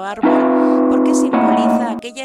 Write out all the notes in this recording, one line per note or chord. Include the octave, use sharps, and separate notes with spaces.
C4 D#4 F4 B4 E5 F5
A2 A#3 C#4 D#4 E4 F#5